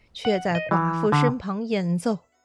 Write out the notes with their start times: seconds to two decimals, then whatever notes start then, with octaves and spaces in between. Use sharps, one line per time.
0.25 F#5
0.55 D#5
0.71 E3
1.12 D3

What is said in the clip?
却在寡妇身旁演奏，